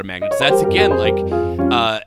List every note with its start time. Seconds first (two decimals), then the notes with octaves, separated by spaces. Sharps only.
0.22 D#5
0.31 C#5
0.41 C5
0.50 G3 G4 A#4
0.64 F2 G4 A#4
0.77 G4 A#4
0.86 F2 G#4 C5
1.04 G3 G4 A#4
1.22 F2
1.31 F4 G#4
1.40 F2
1.58 G3 C#4 F4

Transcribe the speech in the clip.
of magnets. And that's again like uh,